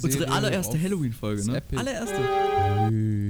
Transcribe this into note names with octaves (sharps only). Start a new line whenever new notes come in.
G3 G#4 G5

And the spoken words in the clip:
Unsere allererste Halloween-Folge, ne? Epic. Allererste. Ui.